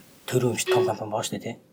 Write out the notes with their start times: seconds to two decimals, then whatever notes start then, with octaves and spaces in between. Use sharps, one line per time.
0.67 F#4